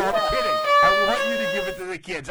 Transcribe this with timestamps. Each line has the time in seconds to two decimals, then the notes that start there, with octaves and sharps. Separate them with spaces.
0.14 D#5
0.66 D5
1.19 C#5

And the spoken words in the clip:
Yeah. I'm kidding. I want you to give it to the kids.